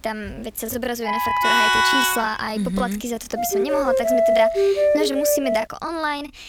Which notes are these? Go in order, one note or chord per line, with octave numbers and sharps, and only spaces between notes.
G#5 B5
F#4
F5
G4
C#5
C5
E5
G4
D5
G#4
D5
E5